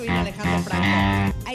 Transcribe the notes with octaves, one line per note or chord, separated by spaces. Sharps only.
F2
F2
F2
G2